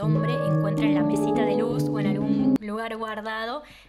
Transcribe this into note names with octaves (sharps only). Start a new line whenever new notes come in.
D#3
C#5
D5
D#3
D4
A3
G#4
B3
D3
G#3
C#4
C4